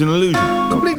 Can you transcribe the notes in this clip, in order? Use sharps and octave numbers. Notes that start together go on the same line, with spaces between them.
G#1 F4 F5 C#6